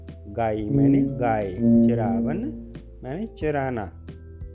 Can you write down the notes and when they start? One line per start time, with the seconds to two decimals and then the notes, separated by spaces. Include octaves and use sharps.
0.69 C#3
1.59 A#2